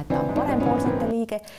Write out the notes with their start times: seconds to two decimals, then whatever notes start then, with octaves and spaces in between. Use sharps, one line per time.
0.10 E3 C4 D4
0.29 G#2
0.36 C4 D4
0.48 G#2
0.60 B3 C#4
0.66 E3
0.85 E3 A#3 C4